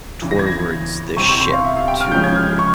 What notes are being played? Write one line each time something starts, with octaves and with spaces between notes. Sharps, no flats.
E2 C#3 E3
A#6
G#6
A#6
E2 C3 E3 G3 C4 C#6
C#6
C6
F5
E5
F5
G5
F6
C#3 F3 G#3 C#4 G6
G#6
F6
C#6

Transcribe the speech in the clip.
towards the ship to